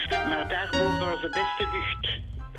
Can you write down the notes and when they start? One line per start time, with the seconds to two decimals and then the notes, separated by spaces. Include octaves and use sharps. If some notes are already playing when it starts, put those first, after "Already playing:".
0.11 D#4 G4 F5 G5
0.41 F#6
0.73 E2 C#4 A#5
1.33 G#5 B5 E6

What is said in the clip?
Maar daarboven was de beste lucht.